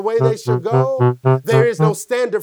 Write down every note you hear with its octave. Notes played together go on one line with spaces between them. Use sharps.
C3
B2
C3
B2
C3
C3
D#3